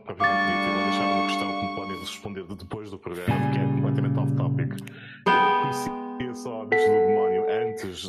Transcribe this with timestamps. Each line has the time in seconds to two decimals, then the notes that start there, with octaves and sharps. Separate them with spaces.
0.20 G3 A3 D4 F5 C#6 D6 A6
3.28 A#2 C#3 G3 G#5
5.26 G#3 B3 G5
6.72 A4 F#5 B6